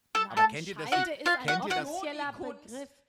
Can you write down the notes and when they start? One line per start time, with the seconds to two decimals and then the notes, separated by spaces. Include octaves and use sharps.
0.15 A4 A5
0.37 A4 A5
0.92 F#4 F#5
1.26 F4 F5
1.48 F#4 F#5
1.70 F#4 F#5